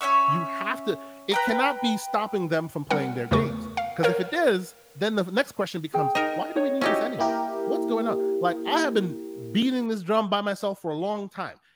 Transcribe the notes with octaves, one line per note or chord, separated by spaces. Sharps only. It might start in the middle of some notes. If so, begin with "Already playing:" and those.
C#4 C#5 E5 C#6
B4 G5 A#5
G3 C4 A#4 F#5
E2 C#3 A3 A#4 C#6
F5
A#4 C#5 F5
G#4 G5
D#4 A#4
C#5
C#4 D#4 E4 F#4 G4 D#5
A#3 E4 G4 A#4